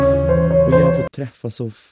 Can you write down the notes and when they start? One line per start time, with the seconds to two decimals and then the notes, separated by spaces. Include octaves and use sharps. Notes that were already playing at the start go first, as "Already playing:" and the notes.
Already playing: D#2 C#3 E3 C#4
0.29 C5
0.51 C#5
0.72 C5